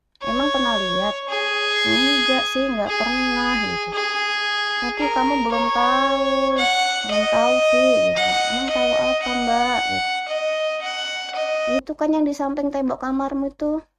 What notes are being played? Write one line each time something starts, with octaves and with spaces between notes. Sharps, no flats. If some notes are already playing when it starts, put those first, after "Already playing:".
C#5
G#4
G#4
G#4
A#4
C#5
F#5
D#5
F#5
D#5
F#5
D#5
F#5
D#5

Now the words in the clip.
Emang pernah lihat? Enggak sih, enggak pernah gitu. Tapi kamu belum tahu, belum tahu Vi gitu. Emang tahu apa Mbak gitu. Itu kan yang di samping tembok kamarmu itu